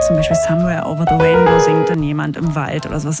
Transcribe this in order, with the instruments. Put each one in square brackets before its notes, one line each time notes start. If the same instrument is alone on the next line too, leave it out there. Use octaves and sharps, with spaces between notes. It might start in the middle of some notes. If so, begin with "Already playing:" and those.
Already playing: [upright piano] C#5 D#5
E5
F#5
B4
A#4
G#4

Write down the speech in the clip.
zum Beispiel Somewhere Over the Rainbow singt dann jemand im Wald oder sowas.